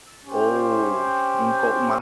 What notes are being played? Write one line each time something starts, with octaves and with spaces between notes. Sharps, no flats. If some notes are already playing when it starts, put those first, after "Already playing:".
C#4 G4 C5 G5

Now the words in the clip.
ou em uma